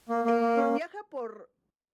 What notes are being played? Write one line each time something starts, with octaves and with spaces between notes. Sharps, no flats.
A#3
A#3
A#3
C#4